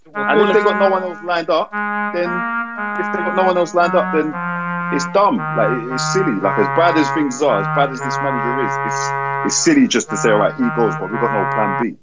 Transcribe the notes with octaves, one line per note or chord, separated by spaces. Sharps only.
G#3
G#3
A#3
G#3
F#3
F3
D#3
D#3
C#3
D#3
C#3
D#3
D#3
C#3